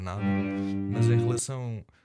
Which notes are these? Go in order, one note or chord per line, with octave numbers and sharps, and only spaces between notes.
G2 G3
A#2 A#3